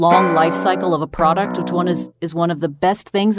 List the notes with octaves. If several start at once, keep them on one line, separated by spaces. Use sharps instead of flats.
F#2 C#4 B4 D5 G5 C6
F3
B1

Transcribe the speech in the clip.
long life cycle of a product, which one is, is one of the best things